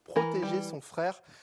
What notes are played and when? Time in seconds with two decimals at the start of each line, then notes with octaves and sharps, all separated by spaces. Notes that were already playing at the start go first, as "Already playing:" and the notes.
0.16 E3 A#4
0.43 G3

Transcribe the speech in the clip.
protéger son frère.